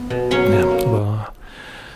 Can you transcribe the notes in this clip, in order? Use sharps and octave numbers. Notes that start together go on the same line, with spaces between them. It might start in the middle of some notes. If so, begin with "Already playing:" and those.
Already playing: B3
B2
F#3 C#4 C#5
A#3
A#3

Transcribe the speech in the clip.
ja, aber